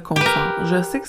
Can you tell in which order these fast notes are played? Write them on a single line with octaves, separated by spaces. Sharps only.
G4 B4 A#4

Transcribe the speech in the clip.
confort. Je sais que